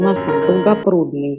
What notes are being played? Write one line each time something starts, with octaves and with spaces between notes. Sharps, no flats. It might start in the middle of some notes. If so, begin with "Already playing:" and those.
Already playing: D#3 A#4 C#5
F#2
A#4
D#3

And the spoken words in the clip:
нас там Долгопрудный,